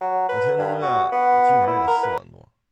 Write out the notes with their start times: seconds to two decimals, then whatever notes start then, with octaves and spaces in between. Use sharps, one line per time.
0.01 F#3
0.29 B4
0.59 G2
0.82 F#4
1.12 B3
1.67 E4
1.87 A#4
2.03 B4